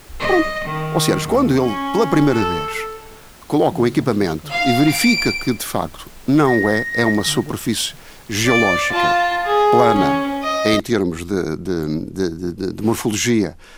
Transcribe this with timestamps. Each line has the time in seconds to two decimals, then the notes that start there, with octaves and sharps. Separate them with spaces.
0.19 D#5
0.66 D#3
1.27 D#2
1.60 C#4
2.34 A4
4.51 F5
4.91 D7
6.47 A#6
8.46 D5
8.91 F4 A5
9.45 G#4
9.95 C#4
10.42 D#5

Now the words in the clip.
Pronto, oceanos. Quando ele, pela primeira vez, coloca o equipamento e verifica que, de facto, não é, é uma superfície geológica plana, em termos de, de, de, de, morfologia,